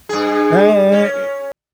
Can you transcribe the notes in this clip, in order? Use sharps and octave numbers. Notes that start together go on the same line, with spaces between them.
G2 G#4
C#4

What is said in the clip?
Eh,